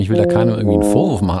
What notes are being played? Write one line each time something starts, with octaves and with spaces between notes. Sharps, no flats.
F3
G#2